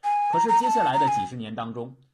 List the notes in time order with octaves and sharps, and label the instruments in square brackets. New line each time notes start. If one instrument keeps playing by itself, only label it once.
[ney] G#5
A#5
A#5
A#5
A5
A#5
G#5